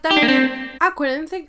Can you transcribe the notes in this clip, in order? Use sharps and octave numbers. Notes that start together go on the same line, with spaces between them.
G4
D4
A#3
C4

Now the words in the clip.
también acuérdense,